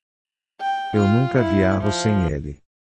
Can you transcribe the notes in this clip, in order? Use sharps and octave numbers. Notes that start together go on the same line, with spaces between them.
G5
F4
E4
F3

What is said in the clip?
Eu nunca viajo sem ele.